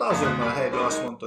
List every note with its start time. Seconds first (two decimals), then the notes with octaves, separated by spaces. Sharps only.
0.10 F2 A#2
0.23 D2 D#6 F#6
0.42 C2 B5
0.71 D#2 C#4
0.89 D#3 G#3 D#4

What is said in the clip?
azonnal helybe azt mondta,